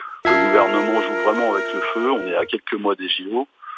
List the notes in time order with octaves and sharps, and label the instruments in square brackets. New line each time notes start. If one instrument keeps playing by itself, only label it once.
[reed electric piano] F4 A5 [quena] A#4 [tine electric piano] E5 G#6 C7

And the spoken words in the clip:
le gouvernement joue vraiment avec le feu. On est à quelques mois des JO.